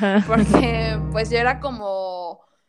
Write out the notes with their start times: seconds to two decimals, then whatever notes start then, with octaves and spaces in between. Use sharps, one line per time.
0.23 C2 D#3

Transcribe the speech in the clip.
Porque pues yo era como,